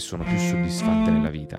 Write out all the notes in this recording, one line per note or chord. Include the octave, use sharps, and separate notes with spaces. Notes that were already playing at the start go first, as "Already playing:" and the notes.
F3
A3